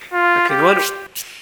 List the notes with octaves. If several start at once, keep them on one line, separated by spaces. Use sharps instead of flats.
F4
G4